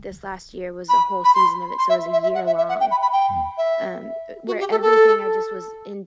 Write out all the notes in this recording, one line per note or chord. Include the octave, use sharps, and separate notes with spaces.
B5
B5
C6
C6
E5
E5
E5
F#5
E5
E5
F#5
G5
B5
B5
G5
E5
F#4
G4
A4
A4